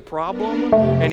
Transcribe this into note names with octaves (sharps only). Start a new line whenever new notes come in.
B3 D4 A#4
F2 C3 A3 G4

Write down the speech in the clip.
problem and